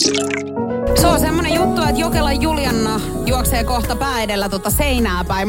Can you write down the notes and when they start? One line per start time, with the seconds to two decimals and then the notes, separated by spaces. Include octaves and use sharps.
0.04 F#2 C#3 G#3 G#4
0.56 A#2 F#3 A#4
0.70 B4
0.83 C#5
0.90 B4
0.95 C#5
1.08 E2 C#3 E3 D#5
1.51 E5
1.60 G#3 F#5
1.64 A#2
1.85 F#5
2.12 A#2 F#3
2.64 F#2 D#3 F#3
3.15 E2 D#3 G#3 E5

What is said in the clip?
Se on semmonen juttu, että Jokelan Julianna juoksee kohta pää edellä tuota seinää päin.